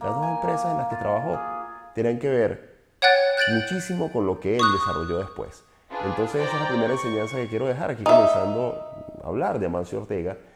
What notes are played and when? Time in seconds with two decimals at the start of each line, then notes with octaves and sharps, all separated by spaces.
0.01 A#3
0.22 G#5
0.43 A#3
0.91 F4
1.33 G#4
3.02 C#5 F#5 G5 F#6 A6
3.37 F#6 G6 A6 D7 F#7
4.59 C#6 D#6 F#6
5.91 D4 F4 G#4 B4
6.38 C5 D5 G5 A#5
6.87 C#6
8.06 D#4 E5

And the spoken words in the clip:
Las dos empresas en las que trabajó tenían que ver muchísimo con lo que él desarrolló después. Entonces esa es la primera enseñanza que quiero dejar aquí comenzando a hablar de Amancio Ortega,